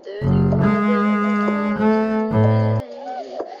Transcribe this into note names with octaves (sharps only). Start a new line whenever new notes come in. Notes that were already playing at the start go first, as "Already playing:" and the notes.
F#1
G#3
A3
A2